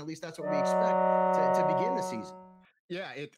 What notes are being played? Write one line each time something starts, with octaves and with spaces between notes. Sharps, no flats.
F#3 D5 D#5